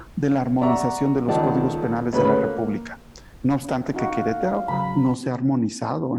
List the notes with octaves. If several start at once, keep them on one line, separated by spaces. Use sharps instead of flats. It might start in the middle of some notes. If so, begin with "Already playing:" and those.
D5 E5 F#5 A#5 C#6
D#1 C#2 D#3 D5 F#5 A5
D2 C#3 B4 C#5 B5
A#3
D#4 F#4 F5
G#2 C#3 F#3 B5